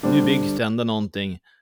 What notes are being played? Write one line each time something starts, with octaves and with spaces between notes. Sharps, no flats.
D3 G3 D4 C5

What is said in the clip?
nu byggs det ändå någonting